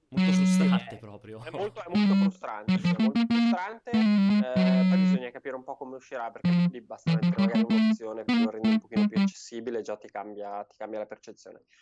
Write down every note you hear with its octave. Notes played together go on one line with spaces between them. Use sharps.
F#3
G#3
G3
F#3
F3
A3
A#3
A#3
A3
G#3
G3
G#3
F#3
F3
E3
F3
G3
A3
A3
B3
A#3
A3
G#3
G3